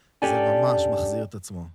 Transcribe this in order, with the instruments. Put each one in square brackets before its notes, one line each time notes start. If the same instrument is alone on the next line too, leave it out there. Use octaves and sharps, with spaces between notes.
[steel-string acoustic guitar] C#4 D4 G4 A4 D5 G#5